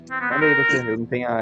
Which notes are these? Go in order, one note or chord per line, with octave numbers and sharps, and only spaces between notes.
C4
B3
C4
A#4